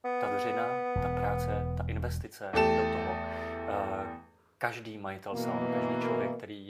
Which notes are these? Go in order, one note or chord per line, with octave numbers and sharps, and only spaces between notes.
B3
E1 E2
E2 A3 G4 A4 E7
B2 E3 A#3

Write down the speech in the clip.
ta dřina, ta práce, ta investice do toho, uh, každý majitel salonu, každý člověk, který